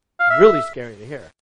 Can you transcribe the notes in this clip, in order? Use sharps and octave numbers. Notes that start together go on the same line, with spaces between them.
F5
E5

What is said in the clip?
really scary to hear.